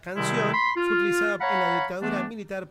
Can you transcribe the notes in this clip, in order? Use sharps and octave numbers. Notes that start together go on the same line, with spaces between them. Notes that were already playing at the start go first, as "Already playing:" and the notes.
C3 D#3 G3 G#3 C4 E4
B5 C6
F4
C#5 F5 F#5 A#5 B5
E3 A3 B3 D4